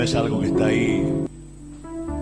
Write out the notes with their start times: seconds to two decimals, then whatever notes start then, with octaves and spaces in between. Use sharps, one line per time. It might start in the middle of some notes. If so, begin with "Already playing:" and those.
Already playing: G#1 E4
0.12 C#3
0.33 F#2
0.46 E4
0.55 C#3 F#4
0.78 C#3
0.88 E4
0.98 G#1